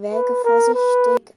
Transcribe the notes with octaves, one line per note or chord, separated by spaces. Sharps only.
B4
A#4
B4